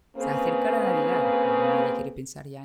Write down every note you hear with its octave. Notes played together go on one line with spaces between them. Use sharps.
C#3 A#3 C4 G#4 B4